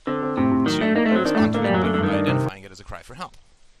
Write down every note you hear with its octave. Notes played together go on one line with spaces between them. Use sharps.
D3 C4
C4
A2 C3
A2
D#3 F#3
A3 D4
A#3 D#4
A3
F#3 C4
D#3 D4
A3
A2
D3 A#3
G3
F#2
F#3
D3 A3
D3
G2 D#3
D4
C3